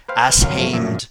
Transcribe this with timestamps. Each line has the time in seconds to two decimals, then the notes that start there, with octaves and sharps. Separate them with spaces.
0.08 B4 C5 F5 G5
0.40 G1 C2 F#3 A#4 F5
0.57 C#3 F3 F#3 A3
0.73 A#1 F#2 A#2 E5